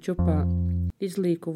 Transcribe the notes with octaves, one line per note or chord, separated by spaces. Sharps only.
F2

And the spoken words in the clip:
čupā, izlīku